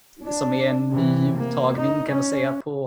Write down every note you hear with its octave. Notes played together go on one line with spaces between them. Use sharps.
D4
C3 E3
A#3
D#4
C#4